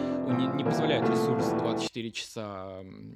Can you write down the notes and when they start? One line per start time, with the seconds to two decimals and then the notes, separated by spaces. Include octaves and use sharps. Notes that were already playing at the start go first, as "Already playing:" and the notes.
Already playing: F1 F2 C3 D4
0.11 D4
0.29 A#1 A2 F3 C4
0.65 E1 E2 E3 G3 A#3
1.02 C2 A#2 F3 A3
1.38 E1 E2 E3 G3